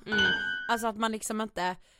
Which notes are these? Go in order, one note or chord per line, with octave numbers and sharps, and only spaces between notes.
F#6
F#7
G6